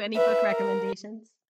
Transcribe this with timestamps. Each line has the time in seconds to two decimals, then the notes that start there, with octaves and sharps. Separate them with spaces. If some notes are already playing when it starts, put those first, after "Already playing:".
0.16 B4 E5
0.52 A#4